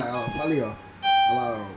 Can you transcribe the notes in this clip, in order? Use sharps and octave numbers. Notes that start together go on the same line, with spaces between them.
G#5
G5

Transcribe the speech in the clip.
lá, ela, falei, ó. Olha lá,